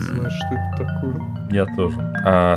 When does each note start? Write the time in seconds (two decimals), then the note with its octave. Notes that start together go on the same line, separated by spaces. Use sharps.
0.09 D3
0.25 F3
0.41 F#2
0.56 F#2
0.73 D3
0.88 F3
1.05 A#3
1.20 A2
1.36 E3
1.52 G3
1.68 A#3
1.83 A2
1.99 E3
2.15 G3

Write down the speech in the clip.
знаю, что это такое. Я тоже. А,